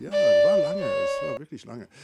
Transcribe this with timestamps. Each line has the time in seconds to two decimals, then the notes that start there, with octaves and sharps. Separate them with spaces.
0.12 D5
0.79 C#5